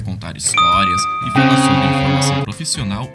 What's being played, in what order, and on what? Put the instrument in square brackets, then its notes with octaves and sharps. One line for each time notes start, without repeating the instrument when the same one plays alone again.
[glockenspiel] D#6 D7
[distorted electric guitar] C#3 [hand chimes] C4 G5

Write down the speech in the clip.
contar histórias e falar sobre formação profissional